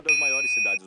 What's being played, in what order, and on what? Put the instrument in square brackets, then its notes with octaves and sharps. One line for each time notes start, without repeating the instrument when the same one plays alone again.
[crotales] D#7